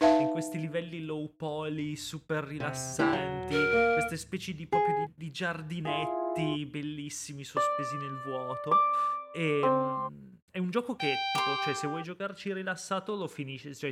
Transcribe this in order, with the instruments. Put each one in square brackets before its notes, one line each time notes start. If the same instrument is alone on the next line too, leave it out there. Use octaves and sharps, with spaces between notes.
[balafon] D#4 B4 E5 F5 A5
[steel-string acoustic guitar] C3
E3 E4 G4
F#3
[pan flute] A#4
[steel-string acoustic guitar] A#3
[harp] G#4
[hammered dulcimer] E4 F4 G#4
[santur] D5
D6
C4
[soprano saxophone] G5
[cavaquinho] G4 C6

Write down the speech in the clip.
in questi livelli low poly super rilassanti, queste specie di proprio di, di giardinetti bellissimi sospesi nel vuoto. E, mm, è un gioco che, tipo, cioè, se vuoi giocarci rilassato, lo finisce, cioè,